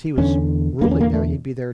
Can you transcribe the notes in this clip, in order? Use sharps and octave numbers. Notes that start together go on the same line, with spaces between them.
E2 D3 C#4
E2 D3 A#3
C#4
A#3
A3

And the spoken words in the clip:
he was ruling there. He'd be there